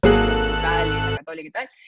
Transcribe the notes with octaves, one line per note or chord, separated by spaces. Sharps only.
G#1 F#3 A#3 G#4 A4 F#6